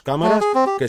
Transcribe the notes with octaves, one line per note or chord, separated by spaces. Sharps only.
A3
G#4
C4
G4